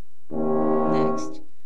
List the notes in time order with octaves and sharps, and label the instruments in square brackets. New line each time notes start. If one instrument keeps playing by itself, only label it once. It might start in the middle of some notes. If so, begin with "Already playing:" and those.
[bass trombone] D#2 [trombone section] C3 D#3 C#4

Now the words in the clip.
Next,